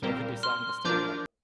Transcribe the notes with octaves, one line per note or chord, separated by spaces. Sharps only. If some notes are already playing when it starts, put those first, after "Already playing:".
A#2 G3 C4 A#4
C6 F6
F3 D4 F4 A#4 D6 G6